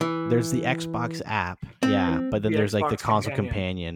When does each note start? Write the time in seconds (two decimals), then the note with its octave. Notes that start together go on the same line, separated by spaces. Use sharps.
0.01 E3
1.83 C4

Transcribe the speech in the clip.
there's the Xbox app, yeah, And but then the there's like the console Companion.